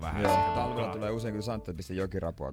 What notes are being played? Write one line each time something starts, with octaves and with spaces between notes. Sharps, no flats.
A3 D4